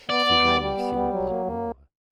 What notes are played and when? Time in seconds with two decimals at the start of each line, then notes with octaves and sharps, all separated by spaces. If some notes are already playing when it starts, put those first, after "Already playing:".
0.09 B3 D5
0.26 B3
0.44 G3
0.61 G3
0.77 B3
0.95 G3
1.13 F#3
1.30 A#3
1.46 A#3